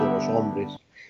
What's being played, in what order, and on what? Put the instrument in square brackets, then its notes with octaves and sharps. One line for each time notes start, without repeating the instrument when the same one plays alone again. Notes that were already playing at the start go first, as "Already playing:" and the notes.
Already playing: [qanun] D3 G3 B3 E5 G5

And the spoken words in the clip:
de los hombres.